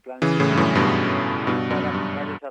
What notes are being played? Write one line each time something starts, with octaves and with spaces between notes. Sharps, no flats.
C#3 E3
A2 C#3
G2
F#2 A2
G2 B2
G2 B2
F#2
G2